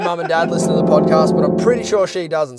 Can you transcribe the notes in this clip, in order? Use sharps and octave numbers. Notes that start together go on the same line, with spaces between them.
D#2 G#2 F3 F#3 A3 C4